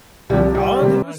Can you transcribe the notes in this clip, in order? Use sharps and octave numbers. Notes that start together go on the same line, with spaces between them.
C2 C3 F3 G3
G3
C3 G3 C4